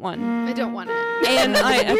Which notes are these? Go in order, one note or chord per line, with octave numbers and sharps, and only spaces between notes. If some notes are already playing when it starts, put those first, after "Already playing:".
A#3
A#4
G#3